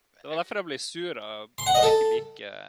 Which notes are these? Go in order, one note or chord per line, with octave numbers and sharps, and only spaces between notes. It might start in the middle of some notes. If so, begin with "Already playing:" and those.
C6
F#5
D#5
A4